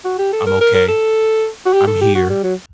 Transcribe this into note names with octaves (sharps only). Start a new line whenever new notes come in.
F#4
G4
A4
A#4
A#4
A#4
A4
F#4
G4
A4
G4
F#4
G3
F#3